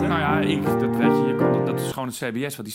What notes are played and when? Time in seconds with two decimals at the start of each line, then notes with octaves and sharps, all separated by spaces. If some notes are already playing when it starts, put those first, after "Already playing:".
Already playing: F2 D3 G3
0.27 G2 D3 G3
0.64 A#2 A#3 G4 A#4
1.02 D3 A#3 G4 A#4
1.40 C3 F3 D4 F4 A#4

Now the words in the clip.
Hè? Nou ja, ik, dat, weet je, je kan, dat is gewoon het CBS wat die